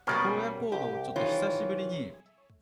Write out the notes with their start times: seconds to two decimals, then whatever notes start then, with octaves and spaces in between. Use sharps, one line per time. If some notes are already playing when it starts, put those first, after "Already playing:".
0.07 B2 G3 A#3 B3 C#4 A#4
0.72 C2 G4
1.16 D#3 E3 F4 C#5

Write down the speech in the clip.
荒野行動をちょっと久しぶりに